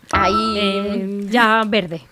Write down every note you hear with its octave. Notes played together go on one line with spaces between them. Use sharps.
E6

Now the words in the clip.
Ahí. eh, ya verde.